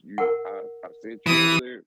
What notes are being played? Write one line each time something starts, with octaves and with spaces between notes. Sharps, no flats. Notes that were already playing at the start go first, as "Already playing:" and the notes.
A#4 F#5
E3 D#6